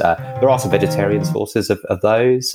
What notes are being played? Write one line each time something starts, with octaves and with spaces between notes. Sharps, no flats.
C3
A#2
C3
D#3
A#3
D#3
F3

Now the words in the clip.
Uh, there are some vegetarian sources of, of those.